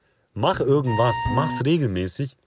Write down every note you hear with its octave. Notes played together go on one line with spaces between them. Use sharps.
B1
A#5
B2